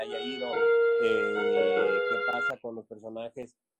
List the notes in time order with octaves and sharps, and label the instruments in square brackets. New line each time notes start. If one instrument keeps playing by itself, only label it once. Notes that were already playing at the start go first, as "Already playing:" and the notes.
Already playing: [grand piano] G#4
[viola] F#5
[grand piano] A#4 [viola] F5
[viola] F5
[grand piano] A#4 [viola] F#5
[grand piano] A#4 C#5
[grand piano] G#4 B4 [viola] F5